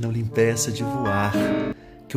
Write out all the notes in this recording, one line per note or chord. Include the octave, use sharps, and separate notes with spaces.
D3
C#4
B5 D6 G#6
A2 C3 G#3 D4 D#4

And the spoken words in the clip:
não lhe impeça de voar. Que